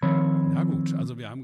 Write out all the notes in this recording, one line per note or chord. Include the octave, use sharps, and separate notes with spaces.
D#3 F3 C4 C#5 B5